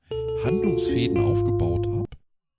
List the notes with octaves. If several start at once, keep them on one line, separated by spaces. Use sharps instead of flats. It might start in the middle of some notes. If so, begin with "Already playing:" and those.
C#2 B2 A4
A4
F#4
F4
C#4
G#1 G#2 F4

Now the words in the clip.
Handlungsfäden aufgebaut habe